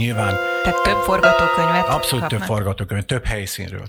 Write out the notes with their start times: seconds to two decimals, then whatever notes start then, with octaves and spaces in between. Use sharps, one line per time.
0.14 F4 B4 C5 F5
0.73 C6
1.23 E5 A#5 D#6 F6